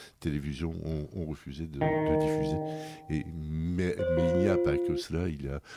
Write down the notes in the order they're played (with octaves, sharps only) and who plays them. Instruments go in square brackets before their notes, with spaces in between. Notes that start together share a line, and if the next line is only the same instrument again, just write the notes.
[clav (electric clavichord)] D#3
[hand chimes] C5
F4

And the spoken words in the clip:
télévision ont, refusé de, diffuser. Et mais, il n'y a pas que cela il y a